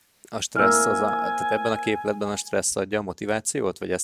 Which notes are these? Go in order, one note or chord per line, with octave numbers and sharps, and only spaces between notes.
A#3 C4 E4 G#5 E6 F6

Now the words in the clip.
A stressz, az a, tehát ebben a képletben a stressz adja a motivációt, vagy ez